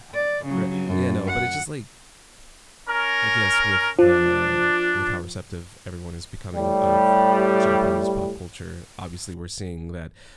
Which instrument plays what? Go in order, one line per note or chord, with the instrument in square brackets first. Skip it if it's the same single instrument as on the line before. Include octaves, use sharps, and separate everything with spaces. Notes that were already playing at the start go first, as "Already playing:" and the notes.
[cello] D5
C#3 F#3
F#2
F#5
[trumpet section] C#4 A#4
[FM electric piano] F3 [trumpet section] D4
[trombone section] A2 G3